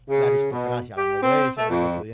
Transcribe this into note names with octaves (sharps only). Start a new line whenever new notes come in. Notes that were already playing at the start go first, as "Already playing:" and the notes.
C#3
B2
G4
C4
A3
F2